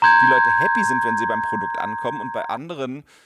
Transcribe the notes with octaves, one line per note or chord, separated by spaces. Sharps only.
A#5 C6 G6 G#6